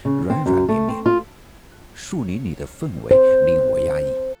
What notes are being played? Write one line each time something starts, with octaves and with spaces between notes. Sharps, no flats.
C#3
C4
F#2
A3
C4
F4
C5